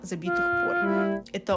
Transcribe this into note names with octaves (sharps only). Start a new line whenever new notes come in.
F4
G3 E4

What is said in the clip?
забитых пор. Это